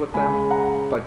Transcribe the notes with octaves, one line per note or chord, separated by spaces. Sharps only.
C#2 C#3 G#3 G#5 B5
F#5 A#5